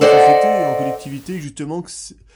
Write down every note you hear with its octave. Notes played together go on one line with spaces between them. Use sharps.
A4 C5 D5 D#5 F#5